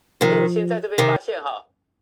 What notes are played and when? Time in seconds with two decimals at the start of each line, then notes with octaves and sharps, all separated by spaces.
0.21 C3 D#3 F3
0.98 C3 D#3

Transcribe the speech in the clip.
哎，你现在这边发现哈。